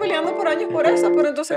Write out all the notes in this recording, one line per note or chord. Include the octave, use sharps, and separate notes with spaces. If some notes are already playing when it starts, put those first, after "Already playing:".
Already playing: G3
D6
A3 F4 C6
F3 D4 F4 C6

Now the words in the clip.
peleando por años por eso, pero entonces...